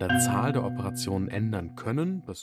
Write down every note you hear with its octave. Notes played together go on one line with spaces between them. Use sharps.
B2 F5 G6 F7